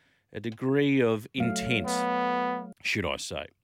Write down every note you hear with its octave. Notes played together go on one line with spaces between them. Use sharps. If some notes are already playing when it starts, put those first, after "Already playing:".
F#3 A3 F5
B3